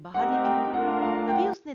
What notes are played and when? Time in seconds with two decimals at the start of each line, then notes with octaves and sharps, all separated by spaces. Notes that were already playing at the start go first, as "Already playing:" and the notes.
0.14 A3 C4 D#4 G4 A#4 F#5
0.30 F#5
0.44 G5
0.73 A3 D4 F4 A#4 F#5
0.88 F5
1.02 F5
1.17 F5
1.28 G5
1.32 F#5